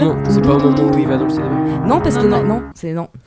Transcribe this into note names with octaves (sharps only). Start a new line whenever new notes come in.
C#2
C#3
E3
C4
C4
D#3
C2
D#3
C2
D#3
C2
C#2
C#2
G#3
C#2